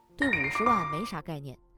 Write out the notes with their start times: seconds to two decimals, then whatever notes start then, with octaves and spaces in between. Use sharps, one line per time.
0.22 A#6
0.33 D7
0.44 C7
0.55 D6
0.66 D6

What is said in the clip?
对五十万没啥概念。